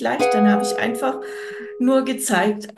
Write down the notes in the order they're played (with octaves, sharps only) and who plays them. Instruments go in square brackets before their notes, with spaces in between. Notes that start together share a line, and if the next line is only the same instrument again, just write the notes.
[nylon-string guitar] G#4 B4 F5 F#5 G#5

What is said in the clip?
leicht. Dann habe ich einfach nur gezeigt,